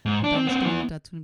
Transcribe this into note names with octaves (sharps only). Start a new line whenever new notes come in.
G#2
D4
C4
B3 C4
E3 B3